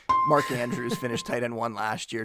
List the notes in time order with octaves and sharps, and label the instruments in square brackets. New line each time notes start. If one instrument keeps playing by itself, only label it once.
[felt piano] C6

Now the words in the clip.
Mark Andrews finished tight end one last year.